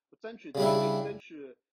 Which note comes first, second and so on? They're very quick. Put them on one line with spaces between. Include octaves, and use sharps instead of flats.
C#3 G3 D4 E4